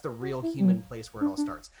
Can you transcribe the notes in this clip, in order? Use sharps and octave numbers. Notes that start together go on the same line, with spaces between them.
F#4
E4
G3
F#3
D4
D4